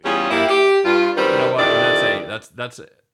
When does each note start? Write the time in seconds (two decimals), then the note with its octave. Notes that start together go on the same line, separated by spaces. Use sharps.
0.05 E2 G3 C#4 F4 G#4
0.31 A#3 E4 G4
0.49 G4
0.85 G2 F4
1.17 F#2 D#3 G3 C4 B4 C5
1.58 F2 D3 D#3 E4 G4 D5